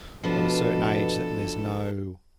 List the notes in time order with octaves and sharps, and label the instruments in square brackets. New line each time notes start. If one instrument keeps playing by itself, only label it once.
[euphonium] B2 [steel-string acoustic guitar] F3 D4 B4 [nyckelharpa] A4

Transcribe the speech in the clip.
of a certain age and there's no